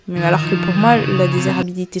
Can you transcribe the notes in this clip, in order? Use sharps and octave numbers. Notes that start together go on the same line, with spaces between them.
D#3
F3
D#3
C#3
C3